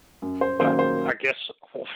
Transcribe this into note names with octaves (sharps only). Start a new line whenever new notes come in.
F#2
C5
D#3 F#3 A#3 C#4 C5
C5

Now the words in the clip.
I I guess